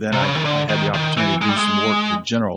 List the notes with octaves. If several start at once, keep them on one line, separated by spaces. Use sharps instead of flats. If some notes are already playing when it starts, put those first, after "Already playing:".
C3
C#3
D#3
D3
D#3
D#3
E3
G#3
G3
G#3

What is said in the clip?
then I, I had the opportunity to do some work with General